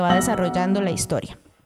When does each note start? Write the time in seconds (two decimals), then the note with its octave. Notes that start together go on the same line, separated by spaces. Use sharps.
0.09 B1 F#5 E6 A#6 F#7